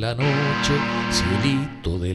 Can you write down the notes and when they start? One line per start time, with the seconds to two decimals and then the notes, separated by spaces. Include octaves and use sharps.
0.22 A#2 G3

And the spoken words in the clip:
la noche, cielito de